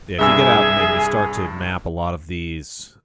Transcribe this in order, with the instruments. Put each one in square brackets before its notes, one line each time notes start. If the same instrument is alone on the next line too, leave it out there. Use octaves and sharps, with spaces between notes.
[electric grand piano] C2 G2 E6 [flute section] G#4 [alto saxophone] E5